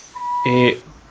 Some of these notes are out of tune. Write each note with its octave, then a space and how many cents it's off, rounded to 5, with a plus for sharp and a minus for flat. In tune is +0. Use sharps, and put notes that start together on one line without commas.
B5 -20